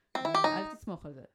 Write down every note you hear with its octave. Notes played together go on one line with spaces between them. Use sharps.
C4
E4
G4
D#4